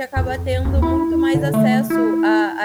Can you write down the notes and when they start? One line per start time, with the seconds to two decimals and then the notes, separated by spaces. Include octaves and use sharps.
0.16 F2
0.65 D#2
0.82 E4
1.34 D3
1.54 A3
1.90 E4